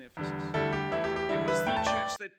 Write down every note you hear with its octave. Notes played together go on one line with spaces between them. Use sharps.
E2 D3 G3
D2 D3 G3 E4 A4
G4
E2 E3 A3 E4
G4
G4
E2 D3 G3 E4
B4 E5
A2 A3 G5
A5
D5 G5